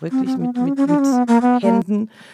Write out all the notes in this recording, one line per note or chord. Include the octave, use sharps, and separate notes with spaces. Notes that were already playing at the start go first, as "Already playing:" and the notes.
C4
C4
B3
B3
C#4
C#4
D4
C#4
B3
A#3
B3
A#3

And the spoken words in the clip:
wirklich mit, mit, mit Händen